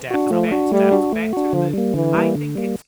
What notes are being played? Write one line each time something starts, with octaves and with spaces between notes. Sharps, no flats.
D4 F#4
F3 A3
D4 F#4
G3 A3
D4 F#4
A3
D4 F#4
D3 F3
G3 A#3
D3 E3
G3 A#3
D3
G3 A#3